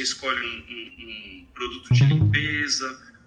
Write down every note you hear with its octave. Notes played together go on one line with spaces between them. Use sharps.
B2
C#3
D#3
G#2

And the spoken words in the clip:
escolhe um, um, um produto de limpeza,